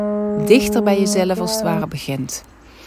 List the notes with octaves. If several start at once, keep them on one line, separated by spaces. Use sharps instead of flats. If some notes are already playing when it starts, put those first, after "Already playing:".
Already playing: G#3
A3
G#3